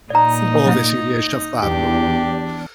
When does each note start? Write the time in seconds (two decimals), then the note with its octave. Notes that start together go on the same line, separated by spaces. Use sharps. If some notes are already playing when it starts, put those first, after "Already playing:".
0.10 A#2 D#4 D5 A#5
1.62 E2 D4 G4